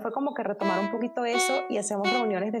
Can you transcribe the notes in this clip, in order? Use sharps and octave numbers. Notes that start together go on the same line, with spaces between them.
E4
F#4
F#4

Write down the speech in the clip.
fue como que retomar un poquito eso y hacemos reuniones de